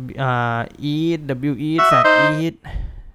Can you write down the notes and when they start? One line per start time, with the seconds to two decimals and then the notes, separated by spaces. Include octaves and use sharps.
1.78 F#4 E5
1.91 D#5
2.04 D#4 C5